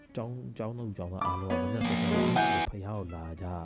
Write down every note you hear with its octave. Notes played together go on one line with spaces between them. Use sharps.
B5 D6
B3 C#5
F3 A#3
B2 G#3
B3 E4 F#5 G#5 G6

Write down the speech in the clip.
ကျောင်းကျောင်းတို့ကျောင်းသားအားလုံးကမနှက်စောစောပေါ့နော်အဲ့လိုဖျားကိုလာကြ